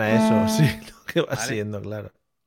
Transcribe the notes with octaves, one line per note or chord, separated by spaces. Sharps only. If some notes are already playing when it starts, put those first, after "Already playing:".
A3